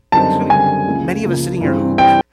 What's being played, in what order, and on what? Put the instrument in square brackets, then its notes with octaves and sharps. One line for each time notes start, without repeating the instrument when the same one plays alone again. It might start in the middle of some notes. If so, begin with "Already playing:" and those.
[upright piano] F#2 D3 G3 C4 D#4 [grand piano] A5
[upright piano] F#2 D3 G3 C4 D#4 [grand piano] G#5
[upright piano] C#2 C#3 F3 A#3
C#2 C#3 F3 A#3
G2 E3 G3 C4
[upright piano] E3 G3 C4 [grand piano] G5